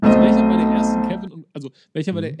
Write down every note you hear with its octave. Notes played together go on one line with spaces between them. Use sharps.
B1 A3 C4 D#5